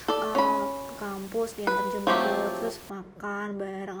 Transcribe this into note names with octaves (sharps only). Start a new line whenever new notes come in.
A4 D5
C#4 B5
B4
F3 F#3 A3 C4 G4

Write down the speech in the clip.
uh, ke kampus diantar jemput terus makan bareng.